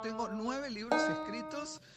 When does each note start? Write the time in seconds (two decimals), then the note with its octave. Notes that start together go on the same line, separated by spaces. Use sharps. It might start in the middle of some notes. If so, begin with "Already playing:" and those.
Already playing: A3
0.92 D#4